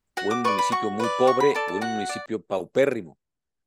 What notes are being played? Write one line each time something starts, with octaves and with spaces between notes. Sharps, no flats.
F#4 F#5
D6
B4 D5 C#6
B5
F#4 C#6
B4 D5
F#4 C#6
B5
A4 D5 A5
A5
F#4 F#5
D5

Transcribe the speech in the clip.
o en un municipio muy pobre o en un municipio paupérrimo.